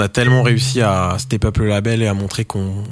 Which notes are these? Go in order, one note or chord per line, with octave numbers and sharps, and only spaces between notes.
C3 A#6